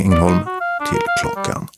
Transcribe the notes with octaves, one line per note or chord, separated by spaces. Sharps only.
D5
D#4
F#4
F5
D4
A#4
F5
A#4
G3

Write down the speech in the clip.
Ängelholm till klockan